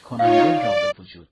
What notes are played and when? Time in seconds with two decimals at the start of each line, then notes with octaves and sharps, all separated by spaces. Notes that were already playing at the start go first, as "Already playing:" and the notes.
0.19 D#4 F4 C#5 F5
0.52 D5